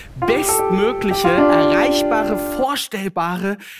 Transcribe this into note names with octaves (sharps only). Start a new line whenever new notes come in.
F4
G4
G4
A4
G4
G4
F4
D4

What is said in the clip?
bestmögliche, erreichbare, vorstellbare,